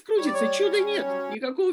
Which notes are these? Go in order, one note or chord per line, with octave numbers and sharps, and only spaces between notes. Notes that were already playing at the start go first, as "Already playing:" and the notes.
G3 C#5
D5
C#5
C#4
F#3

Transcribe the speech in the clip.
крутится. Чуда нет, никакого